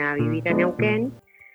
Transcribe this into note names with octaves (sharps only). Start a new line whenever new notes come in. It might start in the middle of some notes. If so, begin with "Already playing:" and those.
A#2
F3 G#3 B3 D4
A#2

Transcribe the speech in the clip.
a vivir a Neuquén